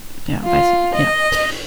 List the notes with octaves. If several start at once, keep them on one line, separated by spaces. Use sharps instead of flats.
F4
D#5